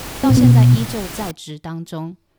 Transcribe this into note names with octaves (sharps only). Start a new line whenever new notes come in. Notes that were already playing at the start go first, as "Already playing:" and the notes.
C4
A#2
B3
B2